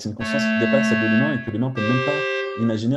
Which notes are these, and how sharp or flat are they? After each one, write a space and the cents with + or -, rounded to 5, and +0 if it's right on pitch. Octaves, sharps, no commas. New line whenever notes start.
A3 +0 C#5 +0
G4 +0 C5 +25